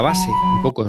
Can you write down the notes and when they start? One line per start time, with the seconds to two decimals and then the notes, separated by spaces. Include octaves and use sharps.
0.08 F#3 A#5
0.19 A#5
0.31 B5
0.42 F#3